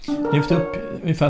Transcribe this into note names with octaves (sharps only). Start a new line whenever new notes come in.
D4
A#4
C#5